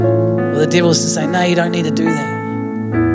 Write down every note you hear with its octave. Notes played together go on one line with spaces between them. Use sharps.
F4 C#5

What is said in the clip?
Where the devil's to say, no, you don't need to do that.